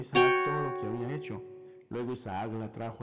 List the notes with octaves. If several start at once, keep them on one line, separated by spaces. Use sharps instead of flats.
F#4 C#5 G5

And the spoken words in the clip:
Isaac todo lo que había hecho. Luego Isaac la trajo